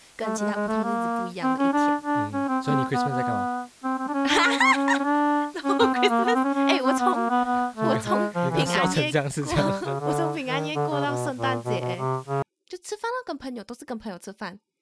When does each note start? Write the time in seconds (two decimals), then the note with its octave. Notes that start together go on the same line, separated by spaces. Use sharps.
0.23 A3
0.38 G#3
0.53 G#3
0.68 A3
0.84 A#3
1.43 C4
1.59 C#4
1.73 D4
2.03 D4
2.34 C#4
2.48 C4
2.64 C4
2.94 B3
3.09 B3
3.84 C4
3.99 C4
4.08 D4
4.14 C#4
4.29 D4
4.44 C#4
4.59 C4
4.74 C#4
4.99 C#4
5.04 D4
5.64 C#4
5.80 C4
5.94 B3
6.10 A#3
6.25 B3
6.35 C4
6.44 C#4
6.54 C#4
6.85 C4
7.00 B3
7.15 A#3
7.30 B3
7.45 B3
7.75 A3
8.05 G#3
8.35 F3
8.50 E3
8.65 F3
8.80 F#3
9.55 G3
9.85 C#3
10.00 D3
10.45 D#3
10.75 D3
10.91 C#3
11.06 B2
11.36 A#2
11.66 B2
11.81 B2
11.96 C3
12.26 C#3